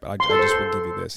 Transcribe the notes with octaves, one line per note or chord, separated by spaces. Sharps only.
C6
A4
C5